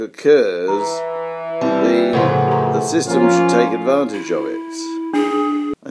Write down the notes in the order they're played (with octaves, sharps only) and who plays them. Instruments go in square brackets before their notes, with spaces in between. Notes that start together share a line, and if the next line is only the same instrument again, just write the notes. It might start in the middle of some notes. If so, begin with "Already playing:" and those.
[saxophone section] E3 [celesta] A#5
[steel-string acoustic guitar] G3 [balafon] C4 E4
[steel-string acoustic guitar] A2 C#3 F3 [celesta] A4 A#4 F#5
[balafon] G4 A#5
[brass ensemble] F3 A#3 C#4 F4
[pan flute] E4
[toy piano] D4 [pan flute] G#4